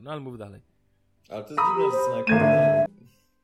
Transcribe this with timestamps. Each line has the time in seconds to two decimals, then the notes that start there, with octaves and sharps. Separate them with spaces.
1.57 A#5 B5 D#6
1.76 G4
1.92 C5
2.27 G#1 A3 G#6 D#7
2.41 D3 E5